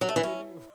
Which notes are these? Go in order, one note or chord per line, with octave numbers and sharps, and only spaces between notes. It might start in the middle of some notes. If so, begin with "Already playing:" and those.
F#3
A3
E3
C#4